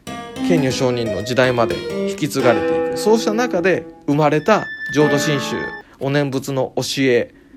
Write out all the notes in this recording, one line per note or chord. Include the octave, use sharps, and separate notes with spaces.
A#3
C4
G#5
B3
D#5
F4
A#4
G3
E3 C4
A6
E3 A3 D4 G#4 C#5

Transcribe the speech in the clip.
賢如上人の時代まで引き継がれていく。そうした中で生まれた浄土真宗お念仏の教え